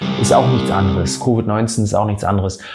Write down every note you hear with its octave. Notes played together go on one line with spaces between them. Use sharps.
C3 G3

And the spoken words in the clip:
ist auch nichts anderes. Covid-19 ist auch nichts anderes